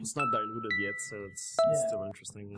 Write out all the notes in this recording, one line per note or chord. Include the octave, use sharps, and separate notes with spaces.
E6
B6
E5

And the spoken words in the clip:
It's not diluted yet, so it's, it's Yeah. still interesting.